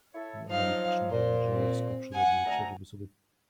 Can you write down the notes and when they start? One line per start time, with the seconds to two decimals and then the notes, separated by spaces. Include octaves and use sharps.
0.14 E4 A4 C#5
0.49 F3 F#3 D#4 F5
1.11 A#2 C5
1.49 C4
2.13 F#5 G#5
2.45 D2 A#5